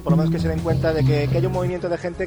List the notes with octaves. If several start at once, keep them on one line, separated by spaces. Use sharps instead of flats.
E3
E2
C2
C3
C2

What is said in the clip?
Por lo menos que se den cuenta de que, que hay un movimiento de gente